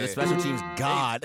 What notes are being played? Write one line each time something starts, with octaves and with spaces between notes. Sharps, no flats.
F3